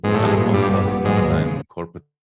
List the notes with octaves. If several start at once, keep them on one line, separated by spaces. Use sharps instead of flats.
G#2 B3
A2
G3
G#2
A#2
G2 A#2
B3
B3
G#2 F#3
D#2
C#3